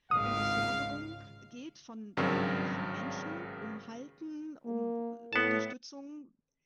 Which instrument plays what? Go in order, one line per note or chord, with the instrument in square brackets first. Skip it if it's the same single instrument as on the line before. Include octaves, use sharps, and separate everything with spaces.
[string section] G#1 C#2 G#2 [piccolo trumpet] F5 [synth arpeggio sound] D#6
[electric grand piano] G#1 G2 C#3 F#3 C4 A#4
[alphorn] A#3
[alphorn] A2 [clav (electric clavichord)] B3 A5